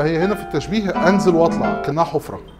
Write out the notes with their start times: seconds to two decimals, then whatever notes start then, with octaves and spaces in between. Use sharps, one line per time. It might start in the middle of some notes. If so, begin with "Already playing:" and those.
0.21 F4 G5
0.94 G#2 A#3 D5 E5 F#5 B5
1.47 E3 G#3
1.63 G4 A4 C5 E5 F5 G5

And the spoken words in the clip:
اهي هنا في التشبيه أنزل وأطلع كأنها حفرة